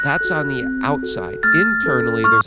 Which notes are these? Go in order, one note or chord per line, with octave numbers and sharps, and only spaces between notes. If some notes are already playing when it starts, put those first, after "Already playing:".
Already playing: F#6 A#6
F#4 A4
C4
F#4 A4
A3 F6 A6
C#4 A4
A3 C#6 F6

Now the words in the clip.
that's on the outside. Internally, there's